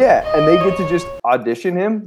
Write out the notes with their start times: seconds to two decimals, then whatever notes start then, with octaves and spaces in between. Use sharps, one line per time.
0.23 D#5
0.61 C#5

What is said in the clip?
yeah, and they get to just audition him.